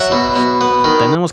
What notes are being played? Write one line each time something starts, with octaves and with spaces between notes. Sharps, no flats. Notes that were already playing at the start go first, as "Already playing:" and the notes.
Already playing: F#3 E5 F#5
B2
B2
B3
D#3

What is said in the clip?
sí, pues tenemos